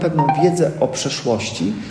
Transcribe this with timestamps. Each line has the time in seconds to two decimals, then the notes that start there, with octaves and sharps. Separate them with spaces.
0.19 A#5
0.29 G5
0.39 F5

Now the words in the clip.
pewną wiedzę o przeszłości,